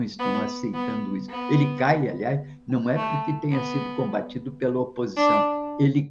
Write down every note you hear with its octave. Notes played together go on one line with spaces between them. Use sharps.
B3
B3
B3
A3
B3
D4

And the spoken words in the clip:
estão aceitando isso. Ele cai, aliás, não é porque tenha sido combatido pela oposição, ele